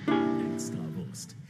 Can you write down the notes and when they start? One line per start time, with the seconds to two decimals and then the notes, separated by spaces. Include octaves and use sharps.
0.08 A#3 D4 E4 G4 G#5